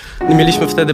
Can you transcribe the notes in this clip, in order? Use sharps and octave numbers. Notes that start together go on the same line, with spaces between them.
F3 F#4
D3
G#3